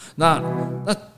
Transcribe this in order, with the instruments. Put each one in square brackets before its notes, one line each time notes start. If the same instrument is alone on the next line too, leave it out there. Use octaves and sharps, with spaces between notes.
[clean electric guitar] C2 [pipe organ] B2 E3